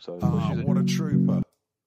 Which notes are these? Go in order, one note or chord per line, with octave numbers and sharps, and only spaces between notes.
F#2 C#3 E3 G3
C#3 F#3 A#3
C#3 F#3 A#3